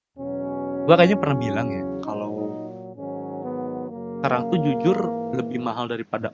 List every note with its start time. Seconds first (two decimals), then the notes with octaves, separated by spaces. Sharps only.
0.18 E2 B2 F#3 C#4
1.10 E2 C#3 F#3
2.03 A#2 F#3 D#4
2.34 D#4
2.96 G#2 D#3 F#3 C#4
3.43 B3
3.89 F#2 C#3 F#3 A#3
4.82 G#2 E3